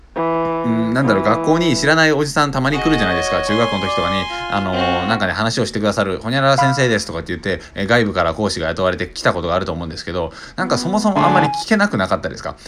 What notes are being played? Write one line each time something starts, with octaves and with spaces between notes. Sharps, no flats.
E3
E3
F#4 G#4 D#5
C#5
G#5 C6
D5
F4
C4 F#4
F5 B5 D6 E6 F6
B3
D3 G#3 A3 D4 F#5 G#5 C6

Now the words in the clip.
ん、なんだろう、学校に知らないおじさんたまに来るじゃないですか。中学校の時とかに、あのー、なんかね、話をしてくださる、ほにゃらら先生ですとかって言って、え外部から講師が雇われてきたことがあると思うんですけど、なんかそもそもあんまり聞けなくなかったですか？